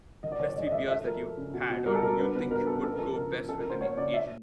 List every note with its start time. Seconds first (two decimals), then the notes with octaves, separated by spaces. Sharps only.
0.23 D#3 D#5
0.32 D5
0.40 D#3 C#5
0.48 D5
0.56 G#3 D#5
0.67 D#5
0.72 D#3 E5
0.88 A3 E5
1.04 F3 A#4
1.21 A3
1.37 C#3
1.54 B2
1.70 B2
1.86 G3 A#4
1.95 A4
2.02 B2 A#4
2.18 G2 B4
2.35 B3 B4
2.50 G2 A#4
2.67 B3 A4
2.83 C#3 A4
2.91 A#4
2.99 F3 A4
3.16 C#3 A#4
3.32 F3
3.48 C#3 A4
3.59 A#4
3.65 C#3
3.70 C5
3.81 A#3 C#5
3.97 C#3 D5
4.14 E5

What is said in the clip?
best three beers that you had or you think would go best with an Asian